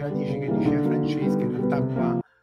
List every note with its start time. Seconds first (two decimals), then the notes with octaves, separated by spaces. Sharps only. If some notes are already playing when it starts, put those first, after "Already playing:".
Already playing: D3 D4
0.10 G3 B3
0.29 C#3
0.48 E3 G3 A#3
0.57 D#4
0.65 D3 D4
0.84 F#3 A#3
1.04 D#3
1.22 G3 B3
1.40 B2
1.58 G3 B3
1.77 C3
1.96 F3 A#3